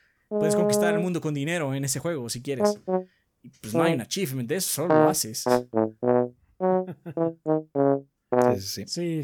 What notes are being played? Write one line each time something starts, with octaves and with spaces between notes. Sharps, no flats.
G#3
G#3
F#3
E3
D#3
B2
A2
B2
F#3
E3
D#3
C#3
B2